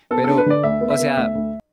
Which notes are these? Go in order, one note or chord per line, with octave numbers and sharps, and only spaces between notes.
B3 A4
D4 A4
B4
D3 D5
D2 E5
B3
E5
B3
D2 E5
D2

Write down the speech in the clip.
Pero, o sea,